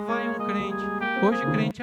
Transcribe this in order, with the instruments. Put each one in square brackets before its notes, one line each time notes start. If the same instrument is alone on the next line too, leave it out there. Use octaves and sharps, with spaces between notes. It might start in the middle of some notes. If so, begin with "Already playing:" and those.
Already playing: [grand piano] G#3
[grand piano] A#3 [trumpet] C#5
[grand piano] G#3 [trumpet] D#5
[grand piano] G3
[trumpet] G#4
[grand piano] G#3
[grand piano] A#3 [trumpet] G4
[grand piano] C4
[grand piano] A#3 [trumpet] G#4
[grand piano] C#3
D#3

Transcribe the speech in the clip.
vai um crente. Hoje crente